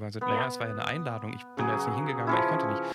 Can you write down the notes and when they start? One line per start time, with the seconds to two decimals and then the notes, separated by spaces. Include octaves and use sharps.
0.21 B3
1.57 C#3 F#3 G#4
2.27 F3 C#4 E4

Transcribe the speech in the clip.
war. Sie, naja, ja. es war ja eine Einladung, ich bin da jetzt nicht hingegangen, weil ich konnte nicht.